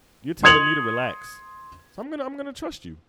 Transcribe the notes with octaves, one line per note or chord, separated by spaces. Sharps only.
C6 D#6 G#6 C#7 F7 F#7